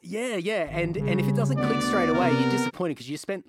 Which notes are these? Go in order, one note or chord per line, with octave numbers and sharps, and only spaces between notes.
G#1
C#3 G3
D2 B3 D5
C3 A#4